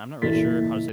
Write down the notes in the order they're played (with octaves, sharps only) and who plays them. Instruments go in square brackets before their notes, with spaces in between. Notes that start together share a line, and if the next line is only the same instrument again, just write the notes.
[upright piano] F#1 A#2 E3 A3 A6 B6